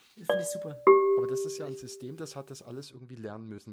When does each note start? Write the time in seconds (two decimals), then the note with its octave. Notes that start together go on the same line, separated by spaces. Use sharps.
0.30 D5
0.87 G4